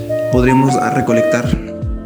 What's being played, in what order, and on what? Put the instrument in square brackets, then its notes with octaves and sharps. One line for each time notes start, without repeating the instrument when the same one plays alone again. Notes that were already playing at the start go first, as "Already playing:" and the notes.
[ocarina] D#5
A#5
F#5
D#5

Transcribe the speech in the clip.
podríamos recolectar.